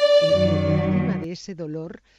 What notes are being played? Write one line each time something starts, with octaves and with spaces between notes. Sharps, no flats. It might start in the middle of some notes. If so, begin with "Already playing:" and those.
Already playing: D5
F#2 D#3 F#3